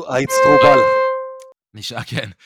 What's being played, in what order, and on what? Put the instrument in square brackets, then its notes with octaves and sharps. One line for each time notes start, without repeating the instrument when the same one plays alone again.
[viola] C5